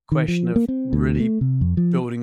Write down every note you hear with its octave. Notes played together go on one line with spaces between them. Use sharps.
D#3
F3
A#3
C4
D2
A3
C3
F2
F3